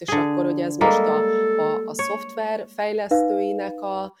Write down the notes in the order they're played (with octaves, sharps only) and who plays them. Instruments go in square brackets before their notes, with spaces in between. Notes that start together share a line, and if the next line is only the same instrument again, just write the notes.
[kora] D3 G#4
[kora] G3 G#3 A#3 [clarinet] A4
[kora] C#5
[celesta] D#4 B4 F5